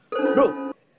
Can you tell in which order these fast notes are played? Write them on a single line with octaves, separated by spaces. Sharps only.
A4 C5 D4 C#4 F4